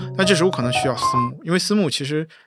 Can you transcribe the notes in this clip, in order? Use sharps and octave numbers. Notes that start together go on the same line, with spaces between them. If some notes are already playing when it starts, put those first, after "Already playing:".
Already playing: C3 F#3
D#5
D#5
F#5
E5
C#6
C6
C6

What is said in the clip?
那这时候可能需要私募，因为私募其实